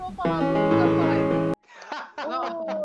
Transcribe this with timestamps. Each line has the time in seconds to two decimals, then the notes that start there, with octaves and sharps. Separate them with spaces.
0.25 E3
0.41 C#4
0.55 G#3
0.71 A2
0.85 E3
1.01 C#4
1.16 G#3
1.31 E3